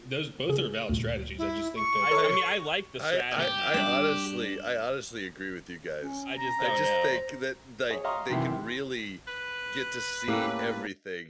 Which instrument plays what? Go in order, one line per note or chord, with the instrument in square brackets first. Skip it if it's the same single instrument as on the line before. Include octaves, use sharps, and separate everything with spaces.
[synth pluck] C#3 G#4
D2 G2 A#2
[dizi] E4
C#6
[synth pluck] A4 C#5 A#5
[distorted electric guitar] G4 [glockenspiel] G7
[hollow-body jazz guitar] G2 D4 [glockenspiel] E7 F#7
[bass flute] C#4
[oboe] A#5
[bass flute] C5
[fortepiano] G#4 C#5
D#5 F5 A#5 C6 C#6
F#2 C3 D#3 E3 E4
[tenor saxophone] B4
[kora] A2 A#3 [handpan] C#4 G4 A4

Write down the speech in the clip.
those both are valid strategies. I just think that I, I mean, I like the I, strategy. I, I honestly, I honestly agree with you guys. I just don't I just know. think that like they could really get to see everything